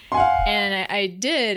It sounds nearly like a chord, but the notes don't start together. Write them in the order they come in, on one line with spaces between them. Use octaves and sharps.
C6 G#5 F#5 F5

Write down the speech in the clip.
And I, I did.